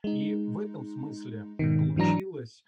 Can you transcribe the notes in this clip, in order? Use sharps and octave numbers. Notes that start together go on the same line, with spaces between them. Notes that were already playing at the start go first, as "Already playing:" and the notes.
G#3 D#4
G#2 B2 D#3
G#2 E3 F#3 D4 A#5